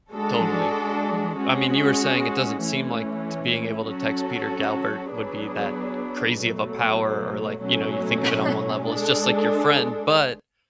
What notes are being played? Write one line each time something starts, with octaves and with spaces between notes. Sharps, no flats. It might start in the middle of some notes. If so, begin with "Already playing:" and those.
G#3 D4 F#4 A4
G#3 C#4 F#4
E3 A3 C#4
F#3 C#4 F#4 A4
F#3 B3 D4 G#4 B4
B2 F#3 A3
B2 F#3 A3 C#4
G#3 D4 A4